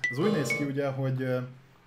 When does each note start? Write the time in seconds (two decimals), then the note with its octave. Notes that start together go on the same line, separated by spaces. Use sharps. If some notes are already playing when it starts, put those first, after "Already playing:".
0.04 B6
0.22 A1 A#2 D#3
0.50 C#7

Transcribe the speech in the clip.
Az úgy néz ki ugye, hogy